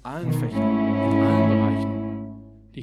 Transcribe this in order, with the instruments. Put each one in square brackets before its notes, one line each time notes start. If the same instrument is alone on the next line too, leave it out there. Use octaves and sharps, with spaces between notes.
[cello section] B2 D#3
G#2 A3 C#4 E4